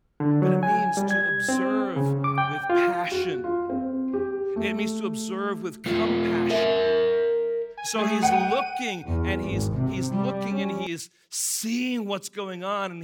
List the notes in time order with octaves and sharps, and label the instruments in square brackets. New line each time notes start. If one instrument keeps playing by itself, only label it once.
[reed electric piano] D3
F#3
G#5
G3
G#6
C4
C#3
D6
G5
F4
[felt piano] F#4
F4
C4
G4
A3
[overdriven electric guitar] A3 F4
A#4 E5
[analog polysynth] G#5
A3 G#4
[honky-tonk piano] F#5 G5 [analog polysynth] D#7
[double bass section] E2
G#1
C3
G3
C#4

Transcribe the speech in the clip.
but it means to observe with passion. It means to observe with compassion. So he's looking and he's, he's looking and he is seeing what's going on and